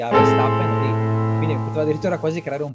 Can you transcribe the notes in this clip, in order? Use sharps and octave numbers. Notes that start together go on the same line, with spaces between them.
A2 G#3 C4 A4